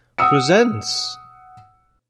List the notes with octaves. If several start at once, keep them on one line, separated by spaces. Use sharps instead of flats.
F#5 D#6 E6 C#7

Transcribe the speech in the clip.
presents